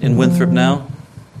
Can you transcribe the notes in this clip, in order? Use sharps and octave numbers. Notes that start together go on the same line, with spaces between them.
C#3
B2
E3
F3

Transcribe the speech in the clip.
in Winthrop now.